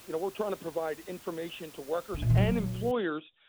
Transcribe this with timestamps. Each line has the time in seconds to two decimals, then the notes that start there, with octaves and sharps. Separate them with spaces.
2.14 D3
2.22 A#2
2.30 D#3
2.37 F#3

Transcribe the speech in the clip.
You know, we're trying to provide information to workers and employers